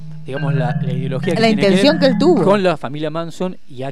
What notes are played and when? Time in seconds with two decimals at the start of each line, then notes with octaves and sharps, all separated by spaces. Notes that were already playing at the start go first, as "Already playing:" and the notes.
Already playing: D#3
0.37 D#3
0.47 C#3
0.58 D#3
0.69 F3
1.23 F#3
1.45 G#3
1.61 G#3
1.67 F#3
1.90 F3
2.12 G#3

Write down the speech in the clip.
digamos, la, ideología que la intención que, él tuvo con la familia Manson y a